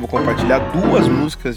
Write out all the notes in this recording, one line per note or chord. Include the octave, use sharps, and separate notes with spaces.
F#1 D3 C4 D#4 C6
C2 F2
B1 C#5
D3 E3 G3 A#3
B2 D3 E3 F3 G3